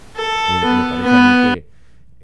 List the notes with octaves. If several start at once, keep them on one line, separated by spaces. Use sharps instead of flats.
A4
B3
B3